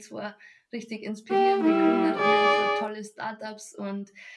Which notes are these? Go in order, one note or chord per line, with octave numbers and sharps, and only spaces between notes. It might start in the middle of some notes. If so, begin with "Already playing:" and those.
G4
G3 E4
G#4 D5